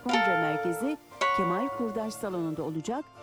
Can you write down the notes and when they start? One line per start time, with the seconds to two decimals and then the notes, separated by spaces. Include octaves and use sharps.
0.09 A4 A#4 F5
1.21 C#5 F#5 B5